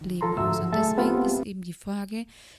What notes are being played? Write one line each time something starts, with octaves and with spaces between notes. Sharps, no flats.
D#3
F3 F4 A4 A#5 C6
D2 G#2 F3 F#4 E5 E6
F#3 A3 G#4 A4 E5 A5
B3 C4 F4 G4